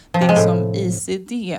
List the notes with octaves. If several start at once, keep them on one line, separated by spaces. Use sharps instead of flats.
F3
C3
G#3
A2